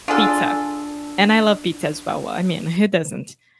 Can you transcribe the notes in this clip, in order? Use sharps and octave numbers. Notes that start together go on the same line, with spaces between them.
D4 F4 G#4 A4